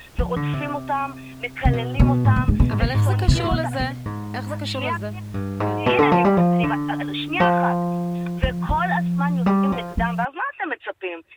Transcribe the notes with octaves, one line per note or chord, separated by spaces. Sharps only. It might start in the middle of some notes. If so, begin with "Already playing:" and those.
F3
D3
C3
C3
B2
B2
G#2
B2
G#2
B2
G#2
B2
G#2
C3
B2
G#2
B2
B2
G#2
G2
G#2
B2
D3
F3
G3
F3
D3
F3
F3
F3
G3
F3
F3